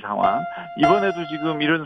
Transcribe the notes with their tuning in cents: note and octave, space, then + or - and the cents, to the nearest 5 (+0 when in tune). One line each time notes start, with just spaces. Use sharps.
F5 -15
F5 -30